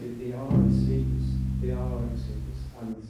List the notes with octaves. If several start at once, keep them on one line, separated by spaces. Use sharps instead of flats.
G1 C2